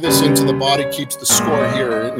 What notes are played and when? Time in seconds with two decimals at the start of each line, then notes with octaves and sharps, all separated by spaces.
0.04 D#2 C#3 G3 B4
0.67 C#5
1.30 B1 A#2 G#3
1.52 C#5
1.60 D#5
1.91 D#5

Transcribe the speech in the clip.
this into the body keeps the score here in,